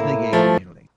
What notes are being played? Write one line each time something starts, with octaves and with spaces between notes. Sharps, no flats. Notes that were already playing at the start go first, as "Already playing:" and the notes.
Already playing: A2 A#3 E4
F3 A3